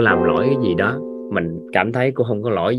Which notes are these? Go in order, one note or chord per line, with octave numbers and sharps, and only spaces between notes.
B3 F#4 G4 A4 C5 D#5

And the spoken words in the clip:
làm lỗi cái gì đó mình cảm thấy cũng không có lỗi